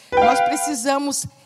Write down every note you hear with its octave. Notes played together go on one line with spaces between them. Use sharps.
B4 F5 G5